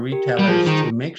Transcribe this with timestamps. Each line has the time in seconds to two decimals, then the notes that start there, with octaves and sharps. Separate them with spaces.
0.12 G4 A#4
0.39 G3
0.47 F3 G#4 C5
0.66 D#3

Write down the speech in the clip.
retailers to make